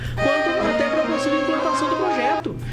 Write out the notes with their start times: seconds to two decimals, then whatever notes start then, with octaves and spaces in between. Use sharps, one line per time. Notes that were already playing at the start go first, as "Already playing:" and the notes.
0.18 G4 D#5
0.34 G4
0.48 C4
0.60 G#3
0.64 A#3 D#5
0.88 C#4
0.96 C4
1.04 A#3
1.11 C4 C#5
1.53 C#4
1.57 C4 C5
1.72 C#4
1.83 C#4
1.88 D#4
2.04 G#4